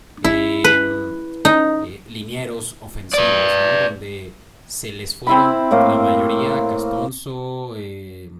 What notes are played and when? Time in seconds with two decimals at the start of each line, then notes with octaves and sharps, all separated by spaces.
0.24 E4
0.64 B4
1.45 D#4
3.14 B4 D5
5.27 C4 E4 B5
5.71 A2 A#3 F5